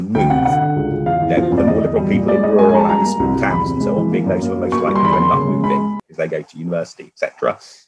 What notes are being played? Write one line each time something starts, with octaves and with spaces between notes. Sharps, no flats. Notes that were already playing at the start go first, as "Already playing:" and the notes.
D2 G5
C3 F#5
D3 F#5
D3
C#2
C#2
E2 F5
E3
F3
F2
D5
E2 D#5
E2
G3
A#2
G#3 D5
G#2 D#5
G#3 G#5
G#5
G#3 A#5
A5
G3 A#5
A#3
C2
C2
E2 B5
C3
G#3
E3
A#3
F#2
A#3
F#3
A#3 C#6
G3 C#6
C6
E2 B5
A#3 C6
C#3
G#3
G#3 B5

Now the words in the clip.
move, you know, mm. the more liberal people in rural and small towns and so on being those who are most likely to end up moving because they go to university, etc